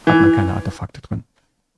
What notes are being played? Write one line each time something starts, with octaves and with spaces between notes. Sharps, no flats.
E3